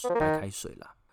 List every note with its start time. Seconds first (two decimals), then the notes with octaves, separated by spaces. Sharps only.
0.04 B3
0.09 F3
0.15 A#3
0.20 D#3